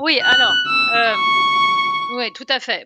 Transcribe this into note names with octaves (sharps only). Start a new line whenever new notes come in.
F#6
E6
C#6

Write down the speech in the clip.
Oui, alors, euh, oui, tout à fait.